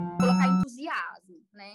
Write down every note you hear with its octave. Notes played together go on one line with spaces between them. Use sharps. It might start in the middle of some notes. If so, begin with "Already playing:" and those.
Already playing: F3
F#3 E6